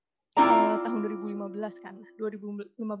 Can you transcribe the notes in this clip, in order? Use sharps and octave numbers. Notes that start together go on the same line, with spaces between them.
C4 E4 F4 D5 A#5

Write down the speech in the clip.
uh, tahun 2015 kan, 2015